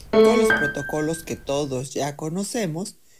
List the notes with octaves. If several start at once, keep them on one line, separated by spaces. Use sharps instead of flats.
A3
G6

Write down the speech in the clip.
con los protocolos que todos ya conocemos,